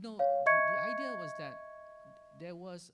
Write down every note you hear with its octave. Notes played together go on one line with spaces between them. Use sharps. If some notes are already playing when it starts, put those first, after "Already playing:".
C#5 F5
D#5 E5 C#6 G#6 C#7